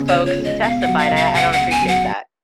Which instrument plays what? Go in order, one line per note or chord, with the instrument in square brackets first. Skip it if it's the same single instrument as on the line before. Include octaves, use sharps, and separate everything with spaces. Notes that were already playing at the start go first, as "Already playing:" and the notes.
Already playing: [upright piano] C#3 G#3 B3
[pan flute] C#5
[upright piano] F3
[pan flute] C#5
[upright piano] G#3
[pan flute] D#5
[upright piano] B2 [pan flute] F5
[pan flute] F#5
[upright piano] F#3
[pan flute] F5
[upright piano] C#2
[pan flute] F5
[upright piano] C#2 [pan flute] F#5
[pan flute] F#5
[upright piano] B2
[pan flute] G#5
[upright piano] F#3
[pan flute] F#5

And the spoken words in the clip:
folks to testify and I, I don't appreciate that